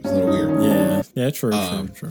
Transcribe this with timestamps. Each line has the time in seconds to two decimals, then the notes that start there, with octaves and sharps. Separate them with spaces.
0.04 G2 C#4
0.27 D#4
0.34 D#3
0.49 C#4
0.63 G2
0.71 D4